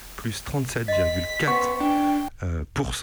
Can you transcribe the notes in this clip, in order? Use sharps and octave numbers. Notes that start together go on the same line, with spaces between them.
D#5 C6 B6
B3 C5 C#6
D4 G5 G#5